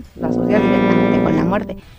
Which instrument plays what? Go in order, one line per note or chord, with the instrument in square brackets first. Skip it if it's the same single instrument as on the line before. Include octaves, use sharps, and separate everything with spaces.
[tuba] A#1 [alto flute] B3
[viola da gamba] G3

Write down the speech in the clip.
lo asocia directamente con la muerte.